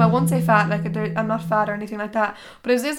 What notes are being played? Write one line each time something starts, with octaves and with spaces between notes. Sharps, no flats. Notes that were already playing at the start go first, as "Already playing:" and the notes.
Already playing: E3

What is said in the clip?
I won't say fat, like I'm not fat or anything like that, but it just